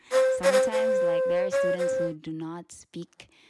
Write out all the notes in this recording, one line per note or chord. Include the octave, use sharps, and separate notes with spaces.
C5
C#5
C5
C5
C#5
C5